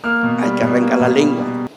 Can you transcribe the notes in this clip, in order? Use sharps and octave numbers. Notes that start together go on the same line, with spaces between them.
A#3 F6
B2
G3
B2
A#3
B2
G3
B2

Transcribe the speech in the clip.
hay que arrancar la lengua,